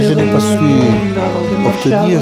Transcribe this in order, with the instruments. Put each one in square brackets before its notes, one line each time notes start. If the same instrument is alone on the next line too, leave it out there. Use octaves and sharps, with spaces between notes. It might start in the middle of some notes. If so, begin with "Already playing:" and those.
[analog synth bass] G#2 [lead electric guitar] G#3
[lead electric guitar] G#3
A3
C#4
B3
C#4
B3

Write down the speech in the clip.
je n'ai pas su obtenir